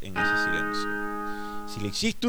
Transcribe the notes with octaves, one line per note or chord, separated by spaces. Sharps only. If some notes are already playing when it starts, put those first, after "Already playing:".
G#3 D#4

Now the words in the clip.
en ese silencio. Si le hiciste